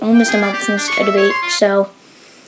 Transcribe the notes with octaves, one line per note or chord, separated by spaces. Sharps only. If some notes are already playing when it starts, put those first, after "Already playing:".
G5
G#4
D5
G4
D4
C#6
E5
C#5
C6
F4